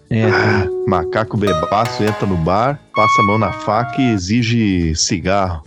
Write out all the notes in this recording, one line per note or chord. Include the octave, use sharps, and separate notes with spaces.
F#4
D#5
B2
G#3
C#6
D#4
F5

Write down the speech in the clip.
É. Ah, macaco bebaço entra no bar, passa a mão na faca e exige cigarro.